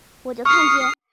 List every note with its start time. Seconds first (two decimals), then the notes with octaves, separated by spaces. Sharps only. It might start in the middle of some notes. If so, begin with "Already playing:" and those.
0.45 C#6 D#6 F6 C7